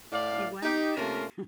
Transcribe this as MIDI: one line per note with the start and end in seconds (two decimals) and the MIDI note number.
0.12 0.47 45
0.12 0.47 74
0.12 0.47 77
0.63 0.93 63
0.63 0.93 67
0.97 1.25 48
0.97 1.25 57
0.97 1.25 58
0.97 1.25 61
0.97 1.25 65
0.97 1.25 70